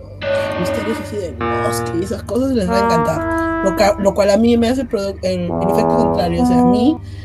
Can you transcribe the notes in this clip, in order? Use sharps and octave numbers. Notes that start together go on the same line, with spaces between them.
A2 D4 D#4 C#5
A#2
A#3
E4
E2
B3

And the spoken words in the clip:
misterios así del bosque y esas cosas les va a encantar. Lo, lo cual a mí me hace el, efecto contrario. O sea, a mí